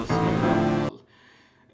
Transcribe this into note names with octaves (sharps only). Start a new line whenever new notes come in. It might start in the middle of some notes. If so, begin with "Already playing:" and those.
A1 D#3
C3
A2 D3 F3 C4